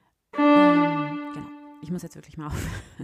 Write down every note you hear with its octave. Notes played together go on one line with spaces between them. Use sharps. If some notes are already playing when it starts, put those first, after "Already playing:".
D4